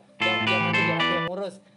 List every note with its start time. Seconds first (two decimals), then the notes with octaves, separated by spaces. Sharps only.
0.21 A2 F4 A4
0.40 A2
0.47 G4 B4
0.60 E3
0.73 A4 C5
0.80 E3
1.00 E2 B4 D5